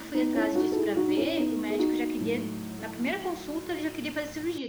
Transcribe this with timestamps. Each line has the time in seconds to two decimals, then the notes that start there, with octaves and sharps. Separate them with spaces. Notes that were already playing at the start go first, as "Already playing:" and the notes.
Already playing: A2 E3
0.14 B3 D#4
0.35 C#4 E4
0.55 D#4 F#4
0.72 A4
0.76 E4 G#4
0.96 D#4 F#4
1.08 D#4
1.17 C#4 E4
1.37 B3 D#4
1.70 G#4
1.79 D#4 F#4
2.20 A2 F#3 A3